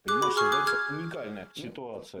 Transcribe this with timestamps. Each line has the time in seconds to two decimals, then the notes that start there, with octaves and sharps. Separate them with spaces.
0.08 G#4 D6 F#6
0.22 F#4 B5 D6
0.35 G#4 C#6 F6
0.52 D6 F#6
0.67 F6 G#6